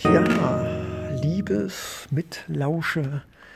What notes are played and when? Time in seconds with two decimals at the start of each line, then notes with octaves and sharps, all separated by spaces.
0.05 F2 A2 D#3 F#3 D#5